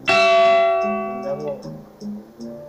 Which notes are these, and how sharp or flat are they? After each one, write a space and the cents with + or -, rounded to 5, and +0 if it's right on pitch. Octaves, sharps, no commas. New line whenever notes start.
F#4 +45 E5 +40